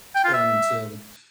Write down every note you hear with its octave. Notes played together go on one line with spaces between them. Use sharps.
G5
F4
E5